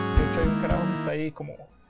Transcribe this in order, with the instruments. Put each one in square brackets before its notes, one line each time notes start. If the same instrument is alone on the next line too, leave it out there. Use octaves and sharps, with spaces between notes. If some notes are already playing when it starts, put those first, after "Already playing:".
Already playing: [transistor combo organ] G#2 F#3 C#4 G#4
[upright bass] A#3
[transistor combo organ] D#3 A#3 E4 [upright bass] G#3
[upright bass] F#3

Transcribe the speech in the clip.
De hecho hay un carajo que está ahí como